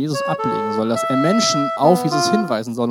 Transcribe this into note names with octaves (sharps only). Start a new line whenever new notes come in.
C#5
A4
E5
B3
F4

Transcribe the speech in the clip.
Jesus ablegen soll, dass er Menschen auf Jesus hinweisen soll.